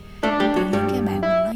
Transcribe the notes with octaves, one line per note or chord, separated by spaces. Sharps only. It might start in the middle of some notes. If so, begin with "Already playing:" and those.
A3 D4 A4
G3 G4
F#3 F#4
G2 G3
E4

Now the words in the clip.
tự nhiên cái bạn mình nói